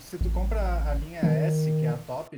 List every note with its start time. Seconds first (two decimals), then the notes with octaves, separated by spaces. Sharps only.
0.21 A1
1.23 D#3